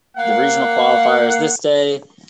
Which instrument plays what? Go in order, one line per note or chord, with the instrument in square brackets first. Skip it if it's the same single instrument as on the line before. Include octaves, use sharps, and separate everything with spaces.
[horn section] A#3 F5 F#5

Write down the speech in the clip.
the regional qualifier is this day